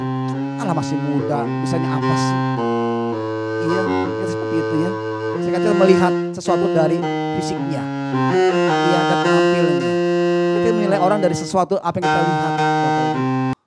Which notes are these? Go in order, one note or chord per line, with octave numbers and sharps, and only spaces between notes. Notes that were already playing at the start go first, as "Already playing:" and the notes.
Already playing: C3
C#3
A2
A#2
C3
C3
A#2
A2
A2
F#2
A2
F3
F3
D#3
C#3
C3
F#3
F3
D#3
F3
F3
D#3
D#3
D#3
C3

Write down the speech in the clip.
Allah masih muda, bisanya apa sih? Iya, seperti itu ya. Kita melihat sesuatu dari fisiknya. Iya, dan penampilannya. Kita menilai orang dari sesuatu apa yang kita lihat Bapak Ibu.